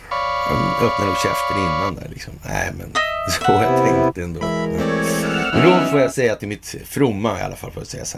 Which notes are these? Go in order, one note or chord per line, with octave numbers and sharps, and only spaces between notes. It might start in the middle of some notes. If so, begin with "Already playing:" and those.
C#5 D5 F5 B5 C#6
D#5 E5 D#6
E5 F#5
C3 B3 E4
E3 G#3 A#4 E5 B5
A3 C4 C#5 D5
F#5 E6 F6
E3 F#3 B3 C#4 D#4 E5